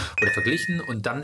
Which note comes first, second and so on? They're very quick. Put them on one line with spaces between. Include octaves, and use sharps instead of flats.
D#7 A#6 A6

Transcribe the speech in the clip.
oder verglichen und dann.